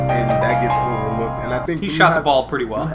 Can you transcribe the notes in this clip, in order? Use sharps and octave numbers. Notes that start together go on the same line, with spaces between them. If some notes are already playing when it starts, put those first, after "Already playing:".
Already playing: C2 C3 G3 D5 F5
D#5 G5
D#5 G5
B5
F5 G#5
G#5 C6